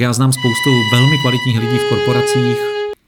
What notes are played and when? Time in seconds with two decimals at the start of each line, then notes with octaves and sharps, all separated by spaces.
0.40 B5 B6
1.59 G#4